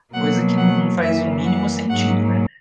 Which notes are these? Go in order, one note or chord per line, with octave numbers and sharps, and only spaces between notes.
B2 F#3 A#3 F#5
F#5
F#2 E3 A#3 E5
F#5
G#2 F#3 A#3 F#5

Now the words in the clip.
coisa que não faz o mínimo sentido, né?